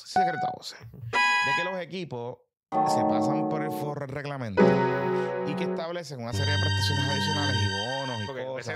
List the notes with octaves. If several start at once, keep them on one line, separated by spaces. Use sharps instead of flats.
F#5
G#5 B5
D#3 F#3 A3
C3 F#3 G#4 B4
G2 A#5 G6